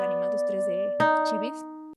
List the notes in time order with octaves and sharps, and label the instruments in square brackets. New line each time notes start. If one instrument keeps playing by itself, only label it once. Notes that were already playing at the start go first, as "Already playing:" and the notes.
Already playing: [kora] B3 [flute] D5
[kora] D#4